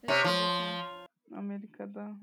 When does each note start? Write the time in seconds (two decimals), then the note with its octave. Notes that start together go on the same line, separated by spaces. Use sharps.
0.08 C3 C#4
0.24 F3